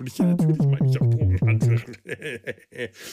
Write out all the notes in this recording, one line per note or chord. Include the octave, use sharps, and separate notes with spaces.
F3
D#3
C#3
C3
A#2
F#2
A2
A#2